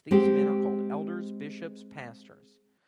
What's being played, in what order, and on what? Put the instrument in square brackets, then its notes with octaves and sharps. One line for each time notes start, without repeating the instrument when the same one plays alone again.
[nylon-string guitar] G#3 C4 G4